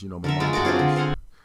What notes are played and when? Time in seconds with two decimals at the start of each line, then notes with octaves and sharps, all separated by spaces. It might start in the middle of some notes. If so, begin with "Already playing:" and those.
0.24 D3 A#4 E5
0.40 G#3 A3 F4
0.53 A3 F#4 A#4 D5
0.65 C4 D4 F4 G#4
0.79 D3
0.96 C5 F5 F#5 G#5